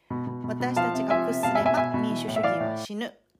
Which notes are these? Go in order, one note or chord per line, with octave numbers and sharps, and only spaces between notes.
B2
B2
B2
B2
F3 F5 A5
C3
F3 E5 G#5
C3
B2 F5 A5
E5 G#5
B2
E5 G#5
B2 E5 G#5
B2
E3
A2
E5
E3 D5 F5
A2